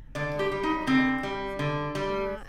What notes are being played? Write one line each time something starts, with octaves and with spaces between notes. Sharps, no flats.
D3 D5
G4
G3
D#4
D3 C4
G3
D3
G3